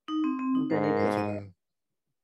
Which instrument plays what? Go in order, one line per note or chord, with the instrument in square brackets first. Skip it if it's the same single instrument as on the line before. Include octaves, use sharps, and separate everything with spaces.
[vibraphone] D#4
C4
C4
D#4
[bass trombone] G#2 [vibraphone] C5
[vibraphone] A#4
C5
D#5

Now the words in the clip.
Un pianito. ¿Cuál será?